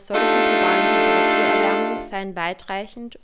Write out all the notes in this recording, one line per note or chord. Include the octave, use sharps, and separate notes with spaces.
A3 D4 D#4 F4 G4 A4